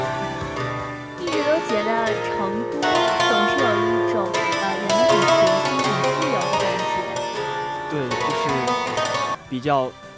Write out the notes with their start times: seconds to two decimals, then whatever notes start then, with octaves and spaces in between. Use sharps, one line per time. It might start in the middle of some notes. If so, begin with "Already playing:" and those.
Already playing: C3 E3 G3 D4
0.56 B2 G3
1.27 C#4
1.31 A#2 F3 G#3 D4
1.69 D#4
2.06 A#2 F3 G#3
2.83 A#2 F#3 A3 F#4
2.95 F4
3.08 E4
3.20 F4
3.58 A2 F3 G#3
4.34 D3 F3 G#3 E4
4.52 D4
4.90 E4
5.09 C#3 F#3 A3 F4
5.22 D#4
5.28 E4
5.47 D4
5.65 C#4
5.79 C#4
5.84 C#3 F3 G#3 C4
6.04 C4
6.22 C#4
6.41 D4
6.53 D#4
6.60 A#2 G3 D4
6.79 D#4
7.16 D4
7.35 C#3 F3 G#3
8.11 A#2 F#3 A3 C#4
8.21 B3
8.30 A#3
8.49 B3
8.67 B3
8.86 A2 F#3 A3 C4
8.97 D#4
9.05 D4
9.14 C#4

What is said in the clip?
一直都觉得成都总是有一种。呃，人们很随心、很自由的感觉，对，就是比较